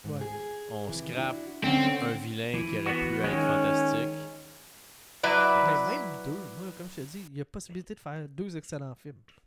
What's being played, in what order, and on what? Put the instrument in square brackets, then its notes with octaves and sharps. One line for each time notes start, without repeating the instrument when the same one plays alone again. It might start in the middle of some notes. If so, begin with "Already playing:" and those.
[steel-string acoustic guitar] G#2
G#4
C3 E3
D4 E4 F#4
[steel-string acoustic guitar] D3 C#4 F#5 [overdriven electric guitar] C4
[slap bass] E3
[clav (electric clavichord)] B3 F#4
[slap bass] D#3 [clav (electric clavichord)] G#3 [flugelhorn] C#4
[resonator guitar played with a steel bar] F#3 E4 B4 D5